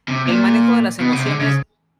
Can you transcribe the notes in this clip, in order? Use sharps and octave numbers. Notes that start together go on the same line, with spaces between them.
C3
A#2
B2
C3
D3
C#3